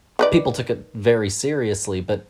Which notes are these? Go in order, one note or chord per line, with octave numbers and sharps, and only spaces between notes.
D#3 B4 D5